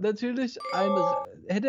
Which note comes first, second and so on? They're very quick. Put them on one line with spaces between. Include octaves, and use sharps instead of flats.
D6 C5 C#5 A5 G#5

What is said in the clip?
natürlich ein, hätte